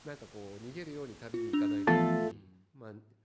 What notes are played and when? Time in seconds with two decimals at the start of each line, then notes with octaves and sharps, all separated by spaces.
1.34 F4
1.53 D4 E6 F7
1.87 E3 F3 A3 B3 F4 A4